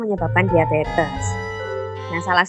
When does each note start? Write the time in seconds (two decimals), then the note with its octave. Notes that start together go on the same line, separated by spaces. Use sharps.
0.18 A2 C3 A#4 C5
0.48 D#2 A#2 D#4 B4 A5
0.84 F#3 C4 G#4 D#5 F5
1.16 G2 A4 C#5 B5
1.60 G4 G#4 C5
1.95 C4